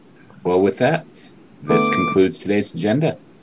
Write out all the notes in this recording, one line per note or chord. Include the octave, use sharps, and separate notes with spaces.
D3 A3 B3 D6